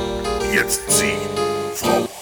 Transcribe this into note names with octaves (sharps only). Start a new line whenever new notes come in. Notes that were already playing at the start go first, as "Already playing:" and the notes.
Already playing: A#2 G3 A#3
F4 G#4
G4 A#4
G2 D3 G#3
F4 G#4
A#2 F3 A#3 D#4 G4